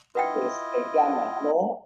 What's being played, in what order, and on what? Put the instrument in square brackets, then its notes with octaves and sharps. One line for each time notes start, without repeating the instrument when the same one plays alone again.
[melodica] E4 F4 D#5 [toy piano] B4 F#5 G5